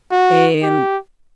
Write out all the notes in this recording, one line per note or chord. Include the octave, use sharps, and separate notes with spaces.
F#4
G4